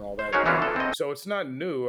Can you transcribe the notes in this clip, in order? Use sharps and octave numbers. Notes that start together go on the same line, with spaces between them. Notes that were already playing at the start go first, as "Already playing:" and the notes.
C5
C#4 D#4 F#4 G#4 A#4 C#5
E3 B3 C#4 D4 E4 F4
A4
C4 D#5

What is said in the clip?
and all that. So it's not new.